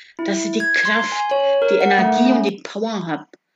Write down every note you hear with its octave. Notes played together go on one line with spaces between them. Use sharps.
E4
G#6
C6
G#5
C#5
A#4
F#5
A3
C#4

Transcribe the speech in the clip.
dass ich die Kraft, die Energie und die Power habe,